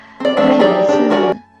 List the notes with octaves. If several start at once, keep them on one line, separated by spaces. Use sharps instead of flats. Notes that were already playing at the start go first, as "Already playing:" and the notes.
C4 D5
F3 A3 C4 D4
D#4 G4 G#4 D5
D4 G4
E4 F#4 A#4 D5 G#5